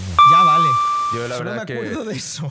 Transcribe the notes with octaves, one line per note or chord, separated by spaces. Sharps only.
D6